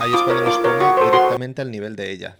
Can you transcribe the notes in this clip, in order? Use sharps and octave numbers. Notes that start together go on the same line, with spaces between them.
D#6
F4 D6
A#4 C#5
F4 D6
A#4 C#5
F#4 C#6
A4 C5
F#4 C6